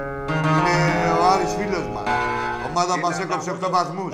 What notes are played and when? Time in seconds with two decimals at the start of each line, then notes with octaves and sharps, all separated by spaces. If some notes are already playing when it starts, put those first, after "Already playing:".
Already playing: C#3
0.28 D#3
0.44 D#3
0.58 F3
0.73 D#3
0.88 G#2
2.06 A#2